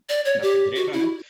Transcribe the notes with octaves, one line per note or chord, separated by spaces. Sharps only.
D5
C#5
G4
F#4
E4